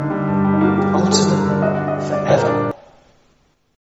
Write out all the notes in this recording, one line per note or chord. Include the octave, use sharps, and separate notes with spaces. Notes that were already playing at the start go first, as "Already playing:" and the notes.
Already playing: D3 G3 A#3 D#4
G3
G2
G3
D#4
A#3 F#4
G3 G4
G3 F#4
G3 A4
A#4
D3
A#4
D3 D5
F#4 D#5
D4
D#5
G3
D4 D5
A#2 C5
A#4
D4